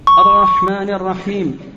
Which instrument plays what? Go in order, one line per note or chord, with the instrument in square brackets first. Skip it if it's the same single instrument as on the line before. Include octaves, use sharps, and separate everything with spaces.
[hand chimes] C#6